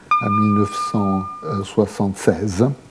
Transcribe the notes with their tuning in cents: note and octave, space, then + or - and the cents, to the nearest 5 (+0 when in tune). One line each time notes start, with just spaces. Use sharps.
D6 +45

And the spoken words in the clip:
en 1976.